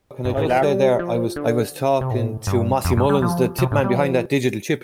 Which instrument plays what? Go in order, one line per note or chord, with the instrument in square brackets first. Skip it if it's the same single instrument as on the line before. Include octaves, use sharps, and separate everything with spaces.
[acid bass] G2
A2
F3
G3
F3
D3
C3
A2
G2
F2
G2
G3
F3
C3
A2
G3
F3